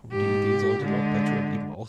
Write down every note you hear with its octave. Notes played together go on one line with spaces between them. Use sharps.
G#2 G4
D3 G#3